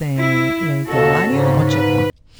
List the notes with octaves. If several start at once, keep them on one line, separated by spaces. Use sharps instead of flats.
E4
D#2 B2 D3 C#4 F#4 A4
G#2 C#3
B4